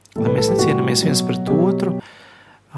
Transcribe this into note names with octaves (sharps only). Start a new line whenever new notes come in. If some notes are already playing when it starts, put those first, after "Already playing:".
A2 E3 G3 A4
B4
A4
G4
A2 E3 G3 F#4
B2 F#3
B2 F#3 G4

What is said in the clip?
lai mēs necīnāmies viens pret otru,